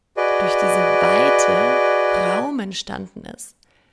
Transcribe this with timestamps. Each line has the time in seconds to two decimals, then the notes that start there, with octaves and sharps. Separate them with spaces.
0.17 F#4 G#4 B4 D5 D#5